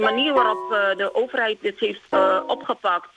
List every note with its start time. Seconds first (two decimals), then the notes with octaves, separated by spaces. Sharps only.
0.03 C#5 G5 C6
0.36 F#4 E5 B5 C#6
2.12 C#4 E4 B4 C5 D#5 A#5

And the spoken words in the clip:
manier waarop uh, de overheid dit heeft opgepakt...